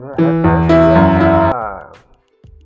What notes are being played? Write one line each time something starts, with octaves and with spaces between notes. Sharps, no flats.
E3
E2
E4
F#2
E4